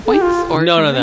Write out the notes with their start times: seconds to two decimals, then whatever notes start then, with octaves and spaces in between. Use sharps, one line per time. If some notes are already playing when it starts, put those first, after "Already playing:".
0.06 A4
0.13 G4
0.22 F4